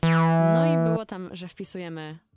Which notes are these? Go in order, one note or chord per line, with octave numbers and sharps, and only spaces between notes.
E3